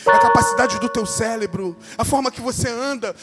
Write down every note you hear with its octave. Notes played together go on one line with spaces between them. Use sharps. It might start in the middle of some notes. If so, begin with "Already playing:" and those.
A#4 C#5 A#5 C#6 F#6 A6